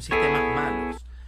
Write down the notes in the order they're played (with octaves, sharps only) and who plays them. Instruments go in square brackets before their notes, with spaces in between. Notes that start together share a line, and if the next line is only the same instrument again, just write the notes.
[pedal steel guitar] B3 E4 G#4 C#5 [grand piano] A4